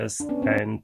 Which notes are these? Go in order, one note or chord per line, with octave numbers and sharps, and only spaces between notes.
D4
B3 C#4
C4 D4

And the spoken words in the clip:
ist ein